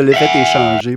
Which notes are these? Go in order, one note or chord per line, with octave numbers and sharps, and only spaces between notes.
E5 F#5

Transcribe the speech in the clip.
l'est fait échanger